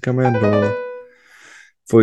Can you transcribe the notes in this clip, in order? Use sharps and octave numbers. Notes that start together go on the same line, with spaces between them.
G5
B4
D#5
D5
B4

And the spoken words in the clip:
kan man ändå få